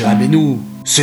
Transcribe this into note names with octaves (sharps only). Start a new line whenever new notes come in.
G#3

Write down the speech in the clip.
Rabbeinu se